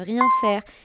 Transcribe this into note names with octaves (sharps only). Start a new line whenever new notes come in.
C6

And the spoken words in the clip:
rien faire,